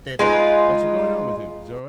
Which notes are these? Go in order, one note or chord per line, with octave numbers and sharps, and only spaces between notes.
G#3 D#4 F4 B4